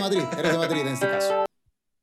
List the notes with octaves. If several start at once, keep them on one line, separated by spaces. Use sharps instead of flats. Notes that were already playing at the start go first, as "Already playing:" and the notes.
Already playing: A#3
E4
E4
C#4
G3
A4